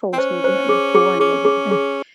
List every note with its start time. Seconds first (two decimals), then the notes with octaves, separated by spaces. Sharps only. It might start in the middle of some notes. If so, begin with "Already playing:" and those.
0.13 C4
0.18 C#4 C5
0.44 C5
0.69 G#4
0.95 G#4
1.20 C#4 G#4
1.45 G#4
1.71 G#4